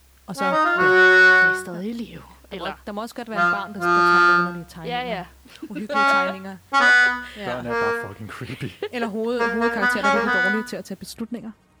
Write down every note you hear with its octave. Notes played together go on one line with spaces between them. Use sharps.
C#4
D#4
F4
F#3 F#4
F3 F4
F3 F4
C#4
C#4
B3
A#3
A#3
A#3
B3
C#4
A#3
B3